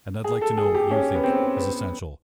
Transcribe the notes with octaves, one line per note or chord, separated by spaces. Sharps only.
G#4
A4
G#4
G4
C#4
B3
C4
B3